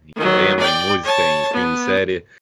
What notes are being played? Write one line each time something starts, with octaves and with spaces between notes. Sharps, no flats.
D#3 F#3
D5 G5
C#5 A5
B3